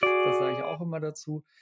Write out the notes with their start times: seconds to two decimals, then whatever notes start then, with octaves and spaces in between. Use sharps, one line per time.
0.03 F#4 G#4 D5